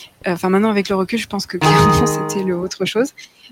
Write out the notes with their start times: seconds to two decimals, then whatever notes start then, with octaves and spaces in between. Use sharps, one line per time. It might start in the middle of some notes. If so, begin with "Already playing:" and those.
1.61 D#3 G#3 G#4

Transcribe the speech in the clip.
Enfin, maintenant, avec le recul, je pense que clairement, c'était le autre chose.